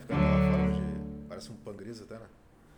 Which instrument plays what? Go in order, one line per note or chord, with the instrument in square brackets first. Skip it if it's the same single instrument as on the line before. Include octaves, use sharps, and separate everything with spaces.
[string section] D2 D3 F#3